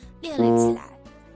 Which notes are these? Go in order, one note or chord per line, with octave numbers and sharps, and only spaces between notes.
A#2